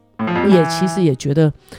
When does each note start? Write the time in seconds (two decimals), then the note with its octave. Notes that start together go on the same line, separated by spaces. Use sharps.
0.19 A2
0.27 F3
0.35 F2
0.43 G3
0.51 E3